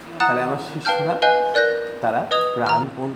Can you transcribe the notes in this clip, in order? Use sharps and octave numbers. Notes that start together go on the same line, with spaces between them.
F#5 A#5 D#6 F#6 A6 E7
B4 F5 G5 A5 F6 G6
B4 D#5 F5 G#5 F#6 G6
A#4 D5 F#6 G6 A#6
B4 D#5 D#6 G#6 F7
A#5 F6